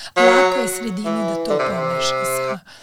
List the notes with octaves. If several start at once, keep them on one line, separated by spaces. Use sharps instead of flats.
F#3
E3
D3
C3
C3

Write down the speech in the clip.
lako je sredini da to pomeša sa,